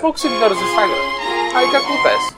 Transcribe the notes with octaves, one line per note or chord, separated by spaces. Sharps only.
C4 F4 G#4 C#6
C4 F4 G#4 C6
C#4
G#4
A#3 F4 G#4 A#5
C4 F4 G#4 C#6
C4 D#4 F#4 C6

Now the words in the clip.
Poucos seguidores no Instagram. Aí o que acontece?